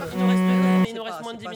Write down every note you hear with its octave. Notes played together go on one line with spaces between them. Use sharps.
F#3